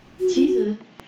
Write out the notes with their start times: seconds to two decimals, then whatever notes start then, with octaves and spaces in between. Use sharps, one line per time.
0.20 F#4
0.35 F4
0.47 F#4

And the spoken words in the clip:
其实